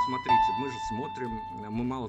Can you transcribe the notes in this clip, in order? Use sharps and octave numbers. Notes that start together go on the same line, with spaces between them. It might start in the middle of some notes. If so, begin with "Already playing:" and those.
Already playing: B5
A5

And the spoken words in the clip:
смотрите, мы же смотрим, мы мало